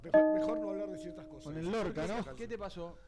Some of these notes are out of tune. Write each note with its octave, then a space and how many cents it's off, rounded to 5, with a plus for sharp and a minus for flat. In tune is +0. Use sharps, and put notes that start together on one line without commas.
D#4 +0 D#5 +0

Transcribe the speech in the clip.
Mejor, mejor no hablar de ciertas cosas. Con el Lorca, ¿no? ¿Qué te pasó?